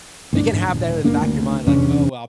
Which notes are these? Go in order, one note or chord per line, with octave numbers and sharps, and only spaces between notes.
D2 G2 A#3 D4
G#2
D#1
F#1 A#3 D4
D2
E2 C3 C#4 D4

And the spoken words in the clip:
but you can't have that in the back of your mind, like, oh, well, I'll